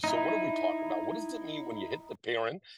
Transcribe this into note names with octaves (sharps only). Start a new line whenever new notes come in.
D#4 E4